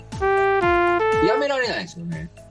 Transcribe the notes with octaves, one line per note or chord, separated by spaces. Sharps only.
G4
F4
A4